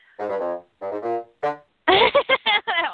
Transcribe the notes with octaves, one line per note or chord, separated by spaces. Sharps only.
G#2
G2
F2
G2
G#2
A#2
D3